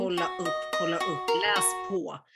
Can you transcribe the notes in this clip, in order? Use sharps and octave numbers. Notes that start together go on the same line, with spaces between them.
F#4
D#5
D#5
F#4
A#4
F#4